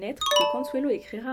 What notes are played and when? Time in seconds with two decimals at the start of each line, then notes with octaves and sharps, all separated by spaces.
0.21 D#6
0.26 C#6
0.31 D5
0.36 B5
0.41 A5